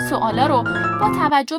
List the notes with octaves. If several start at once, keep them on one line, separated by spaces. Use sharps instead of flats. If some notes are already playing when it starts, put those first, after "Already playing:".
Already playing: B2 G#6
A2 E3
A2 F3 F6
G#6
E6
D6
C3 F3 C6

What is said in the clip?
سوالا رو با توجه